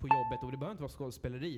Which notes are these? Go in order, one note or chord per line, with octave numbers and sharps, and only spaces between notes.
A5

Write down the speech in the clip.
på jobbet. Och det behöver inte vara skådespeleri